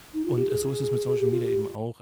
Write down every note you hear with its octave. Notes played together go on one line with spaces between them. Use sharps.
D#4
F4
G4
G#4
G#4
G4
F4
G4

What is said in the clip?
Und so ist es mit Social Media eben auch.